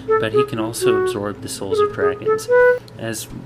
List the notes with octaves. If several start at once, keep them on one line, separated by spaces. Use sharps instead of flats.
A4
G#4
E4
F#4
A4
G#4
G#4
A4
B4